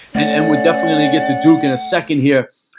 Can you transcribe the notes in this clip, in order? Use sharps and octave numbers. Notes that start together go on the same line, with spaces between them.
A3 C#4 D5 F#5